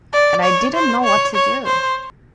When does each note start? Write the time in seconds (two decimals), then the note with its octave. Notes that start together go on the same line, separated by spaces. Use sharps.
0.13 D5
0.43 C#5
0.74 C5
1.04 C#5
1.35 C#5
1.66 C5